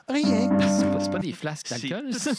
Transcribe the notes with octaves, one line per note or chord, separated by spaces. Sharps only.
G2
G2
G2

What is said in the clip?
Rien. C'est pas, pas des flasques d'alcool,